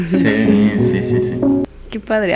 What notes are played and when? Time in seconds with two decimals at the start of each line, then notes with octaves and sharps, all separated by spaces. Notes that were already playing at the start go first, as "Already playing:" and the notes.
0.14 C#4
0.45 G#3
0.78 B2
1.10 B2
1.42 C#4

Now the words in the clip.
Sí, Sí, sí, sí, sí. Qué padre.